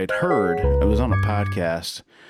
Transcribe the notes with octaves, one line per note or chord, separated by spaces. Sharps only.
C5 D#5 F6 F#6 G#6
G#4 C#5 F#5 B6
C#2 B4 A#5
G2 D6 G#6 C#7